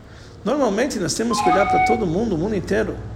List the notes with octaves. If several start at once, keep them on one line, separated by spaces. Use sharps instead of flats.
C6
G#5
F#5
D#6
F#5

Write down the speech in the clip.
Normalmente nós temos que olhar para todo mundo, o mundo inteiro,